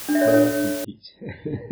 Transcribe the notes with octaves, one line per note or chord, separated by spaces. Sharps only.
D4
E5
C#5
A4
C#5